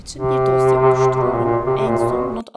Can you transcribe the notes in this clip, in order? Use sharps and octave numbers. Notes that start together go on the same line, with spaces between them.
C3
B2
A#2
A#2
C3
C3
A#2
A#2
B2